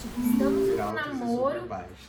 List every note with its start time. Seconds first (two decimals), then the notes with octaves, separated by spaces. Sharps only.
0.16 B3
0.24 A3
0.32 C#4
0.40 G4